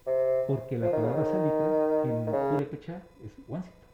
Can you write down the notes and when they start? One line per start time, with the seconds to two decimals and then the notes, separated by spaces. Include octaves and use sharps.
0.06 C3
0.82 F3
0.92 D#3
1.03 C#3
1.13 D#3
2.27 D#3
2.33 C#3